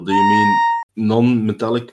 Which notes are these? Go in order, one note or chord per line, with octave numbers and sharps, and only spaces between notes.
A#5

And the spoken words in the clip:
do you mean non-metallic